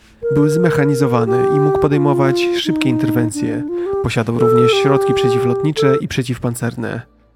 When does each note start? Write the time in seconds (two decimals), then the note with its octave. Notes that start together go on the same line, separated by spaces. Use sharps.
0.22 A#4
1.16 A4
1.26 G4
1.90 G4
1.96 F4
2.65 D#4
3.34 D4
3.69 F4
3.86 G4
4.38 A4
4.73 G4
5.77 A4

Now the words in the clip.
był zmechanizowany i mógł podejmować szybkie interwencje. Posiadał również środki przeciwlotnicze i przeciwpancerne.